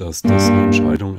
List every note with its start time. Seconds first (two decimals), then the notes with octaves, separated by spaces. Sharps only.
0.25 G2 A#3
0.45 A#3